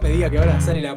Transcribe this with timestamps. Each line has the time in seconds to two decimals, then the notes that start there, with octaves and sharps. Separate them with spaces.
0.02 B1
0.38 E2 C#3